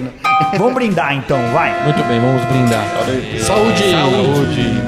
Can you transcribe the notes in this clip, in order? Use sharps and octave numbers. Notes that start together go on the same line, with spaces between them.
G5 C6 D#6
F4 E5
C5 E5 G5 D#6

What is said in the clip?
né? Vamos brindar então, vai. Muito bem, vamos brindar. Saúde! Saúde.